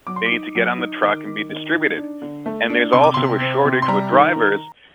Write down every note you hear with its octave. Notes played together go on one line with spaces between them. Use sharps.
F#3 D6
C6
D6
D#4
F#3
D#4
D#3 D6
D#3
D#3
D#4
D4
D3
A3
D4
C3 C6
D6
C3 C6
C4
C3
C6
G3 A#5
D#3
D#3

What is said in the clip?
they need to get on the truck and be distributed. And there's also a shortage with drivers